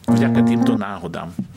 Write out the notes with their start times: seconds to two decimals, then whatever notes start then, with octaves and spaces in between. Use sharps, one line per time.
0.08 A#2
0.35 A#2
0.61 C4